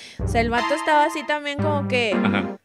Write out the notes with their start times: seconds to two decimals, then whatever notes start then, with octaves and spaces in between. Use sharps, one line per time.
0.19 B1 E2 G2
0.57 E4 A5 A#5 C6 D#6
1.58 G#2 G3
2.12 G3 G#3 A#3 C4 F4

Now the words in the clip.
sea, el vato estaba así también como que...